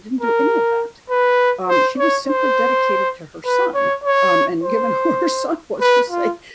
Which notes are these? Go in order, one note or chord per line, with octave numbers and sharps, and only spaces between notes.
A#4
B4
C5
C#5
C5
B4
C#5
C#5
C5
B4
F4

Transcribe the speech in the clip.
didn't do any of that. Um, she was simply dedicated to her son um, and given who her son was, you say